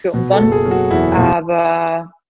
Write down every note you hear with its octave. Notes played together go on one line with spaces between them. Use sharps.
B2
A4
F#1
G#4
F#3
F#4
E2 E4
B2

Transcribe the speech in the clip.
für umsonst, aber